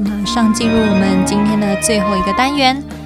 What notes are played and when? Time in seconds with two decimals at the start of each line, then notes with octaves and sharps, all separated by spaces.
0.23 A#3 F4
0.57 A2 F#3 A#3 D#4 D#6
0.97 D#3 C#4
1.31 E4
1.60 D#5
1.97 F4